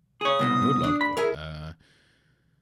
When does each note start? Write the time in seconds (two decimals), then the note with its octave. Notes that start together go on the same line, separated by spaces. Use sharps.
0.21 G#4 C#5 D#6
0.39 C2 B2
0.84 D4
1.01 B5
1.17 E4 G#4 A#4